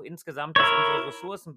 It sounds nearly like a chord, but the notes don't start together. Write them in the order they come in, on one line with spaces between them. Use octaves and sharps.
C#5 E4 A#4